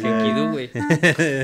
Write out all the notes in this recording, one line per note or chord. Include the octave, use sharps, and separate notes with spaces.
A3
D4